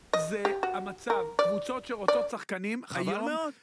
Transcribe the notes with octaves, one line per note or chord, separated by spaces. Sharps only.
D#5
G4
F#4
A#4
D5
D5